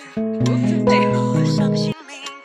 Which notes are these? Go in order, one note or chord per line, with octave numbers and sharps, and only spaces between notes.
A3
B2
G#3
G#3 B4
B2
D#3
G#3